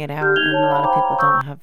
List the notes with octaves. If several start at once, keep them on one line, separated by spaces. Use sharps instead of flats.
G4 F6 G6
D#4 G#6 F7 G7
C#5 A5
F5 B5
C5 G5 A#5 D6
A#5 C#6 D#6 E6 G6